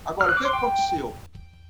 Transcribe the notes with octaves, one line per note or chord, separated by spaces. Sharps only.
F6
F#6
D6
C6
G5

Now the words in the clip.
Agora, o que aconteceu?